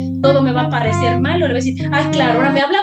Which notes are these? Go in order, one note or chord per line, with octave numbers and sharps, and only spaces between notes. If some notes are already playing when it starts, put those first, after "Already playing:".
Already playing: G2 F3 C4
D3 F4
D3 D#4
G2 F4
F3
C4
D3 D#4
F3
F3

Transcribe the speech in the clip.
todo me va a parecer malo, le voy a decir, ay, claro, ahora me habla